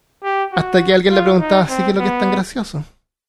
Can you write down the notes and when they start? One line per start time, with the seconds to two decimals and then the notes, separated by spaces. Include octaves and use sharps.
0.24 G4
0.53 F#4
1.11 F4
1.40 D#4
1.69 C4
1.99 B3